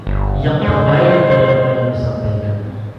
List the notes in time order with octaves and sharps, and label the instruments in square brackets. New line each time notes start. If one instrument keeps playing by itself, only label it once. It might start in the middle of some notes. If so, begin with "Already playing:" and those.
[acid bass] G1
[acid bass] G#3 [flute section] C5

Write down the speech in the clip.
yang terbaik dari apa yang disampaikan.